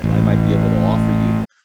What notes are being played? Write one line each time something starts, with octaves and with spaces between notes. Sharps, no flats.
A1